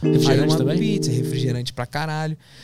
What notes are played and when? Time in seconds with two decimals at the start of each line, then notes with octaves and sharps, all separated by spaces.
0.03 D#3 B3 D#4 G4 A4